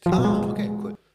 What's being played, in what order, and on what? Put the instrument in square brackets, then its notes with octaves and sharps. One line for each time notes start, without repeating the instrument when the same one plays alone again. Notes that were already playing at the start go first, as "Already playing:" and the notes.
[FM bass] F3
F#3
B2
G#3